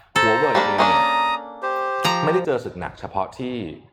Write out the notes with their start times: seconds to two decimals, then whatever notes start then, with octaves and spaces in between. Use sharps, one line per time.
0.16 A4 C5 A#5
0.55 G3 A#3 D4
0.78 A#3 C#4 D4 A#5 D#6
1.63 G4 C5
2.04 F3 A#5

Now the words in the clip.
หัวเว่ยเองเนี่ยไม่ได้เจอศึกหนักเฉพาะที่